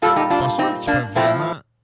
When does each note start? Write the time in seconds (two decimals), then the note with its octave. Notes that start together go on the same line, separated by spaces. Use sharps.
0.02 A#2 G3 F4 A4
0.16 D#4 G4
0.30 D4 F4
0.59 C4 D#4
0.87 A#3 D4
1.15 A2 F3 A3 C4